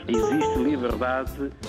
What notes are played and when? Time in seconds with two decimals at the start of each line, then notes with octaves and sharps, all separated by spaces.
0.14 A4
0.23 G#4
0.32 G5
0.41 A4